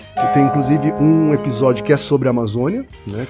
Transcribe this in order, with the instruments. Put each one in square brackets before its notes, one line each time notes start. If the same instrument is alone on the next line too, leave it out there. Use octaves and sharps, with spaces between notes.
[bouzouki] F3 D5 F#5 [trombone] G#3